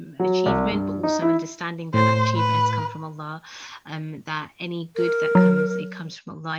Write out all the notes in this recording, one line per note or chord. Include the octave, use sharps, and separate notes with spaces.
F#3
C2
G2
D#4
E4
A2 C5
B4
A#4
F#3